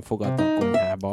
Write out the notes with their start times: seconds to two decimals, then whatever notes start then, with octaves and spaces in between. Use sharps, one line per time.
0.24 C3
0.38 D#4
0.61 A#3
0.74 E5